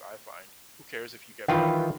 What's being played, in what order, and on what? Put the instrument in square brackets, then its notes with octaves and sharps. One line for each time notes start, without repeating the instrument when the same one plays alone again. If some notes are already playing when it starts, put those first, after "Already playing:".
[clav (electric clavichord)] D#3 E3 F4 [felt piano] G5 B5